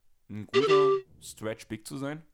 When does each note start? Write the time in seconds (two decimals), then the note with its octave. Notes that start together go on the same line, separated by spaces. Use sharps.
0.54 G4
0.61 A4
0.68 G4